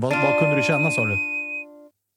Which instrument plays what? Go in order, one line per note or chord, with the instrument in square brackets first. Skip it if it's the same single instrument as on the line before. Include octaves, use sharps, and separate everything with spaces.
[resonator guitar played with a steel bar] D4 F4 [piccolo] D#7